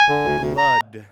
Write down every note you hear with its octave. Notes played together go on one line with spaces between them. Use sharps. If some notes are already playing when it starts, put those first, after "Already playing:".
Already playing: G#5
D3
D2
D2
A#5